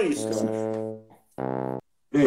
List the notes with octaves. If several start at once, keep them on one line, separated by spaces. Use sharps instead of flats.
A2
C2